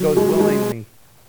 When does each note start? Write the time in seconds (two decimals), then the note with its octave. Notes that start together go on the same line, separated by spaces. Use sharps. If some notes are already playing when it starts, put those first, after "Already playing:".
Already playing: F#3
0.17 G#3
0.40 G#3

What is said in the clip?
goes willingly,